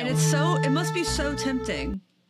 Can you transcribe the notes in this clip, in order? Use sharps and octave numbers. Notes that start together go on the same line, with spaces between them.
D#3 A4
B1